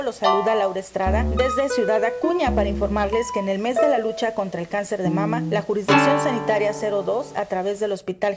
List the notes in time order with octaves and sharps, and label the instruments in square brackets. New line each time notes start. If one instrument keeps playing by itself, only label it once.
[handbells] E5 F#5 A5 C6 D6
[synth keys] D2
D#6
B4
F4
C#2
B5
[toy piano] A#4 E5
[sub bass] E3 [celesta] D#4
[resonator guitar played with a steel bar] D3 G3 C#4 A5